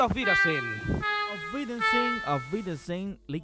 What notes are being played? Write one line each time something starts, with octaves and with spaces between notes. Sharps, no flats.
G4
G#4
A4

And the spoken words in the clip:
auf Wiedersehen. Auf Wiedersehen, auf Wiedersehen,